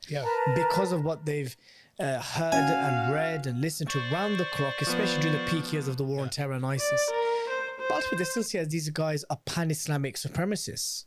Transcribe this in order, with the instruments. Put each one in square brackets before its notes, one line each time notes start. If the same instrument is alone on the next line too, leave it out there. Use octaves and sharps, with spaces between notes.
[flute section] A#4 B4 A5 A#5
[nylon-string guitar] C#4 [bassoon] F#4 [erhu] F5 [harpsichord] G#5
[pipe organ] C5 D5 C#6
[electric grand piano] F3 B3
[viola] D5
A#4
C5
C5